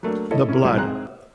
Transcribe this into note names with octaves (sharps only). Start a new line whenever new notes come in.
F#3 A3 A#3 D4
E4 A4 C#5 D#5
C#4 E4 A#4
B1 F#3 G3 E4
G#2 C4 G#4 A#5 F#6